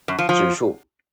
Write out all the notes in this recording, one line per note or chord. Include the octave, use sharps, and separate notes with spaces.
F#2
F3
F3